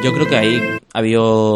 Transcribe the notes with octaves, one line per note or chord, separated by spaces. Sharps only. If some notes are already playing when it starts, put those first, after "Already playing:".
Already playing: A2 E4 B4
E3
A3 C5
E4
A2